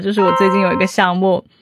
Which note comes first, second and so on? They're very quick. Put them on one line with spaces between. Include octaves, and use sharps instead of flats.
A#5 E6 C5 C6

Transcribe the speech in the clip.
就是我最近有一个项目